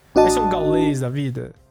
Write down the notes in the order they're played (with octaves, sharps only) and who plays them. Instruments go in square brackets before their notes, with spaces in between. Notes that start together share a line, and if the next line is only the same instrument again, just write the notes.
[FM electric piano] A1 D4 F#4 D#5 A5